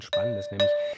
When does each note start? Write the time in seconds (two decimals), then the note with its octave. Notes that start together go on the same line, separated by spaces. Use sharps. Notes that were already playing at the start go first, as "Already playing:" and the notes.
0.13 D5
0.60 D5